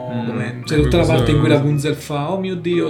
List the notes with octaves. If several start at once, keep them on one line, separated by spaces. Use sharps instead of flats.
C2
G#1
B2
A1
B2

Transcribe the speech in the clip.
Mm, come- eh, C'è tutta la questo- parte in cui Rapunzel fa: Oh mio dio,